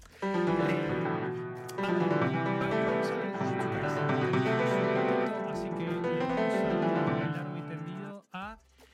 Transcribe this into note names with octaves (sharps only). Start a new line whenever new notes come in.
G3
F3
E3
D3
B2
A2
B2
G3
F3
E3
D3
C3
E3
G3
A3
B3
A3
G3
A2
C3
B2
A2
B2
D3
D3
C3
B2
C3
A3
B3
G3
A3
C4
B3
A3
G3
F3
E3
F3
B3
C4
B3
A3
G3
F3
E3
D3
C3
D3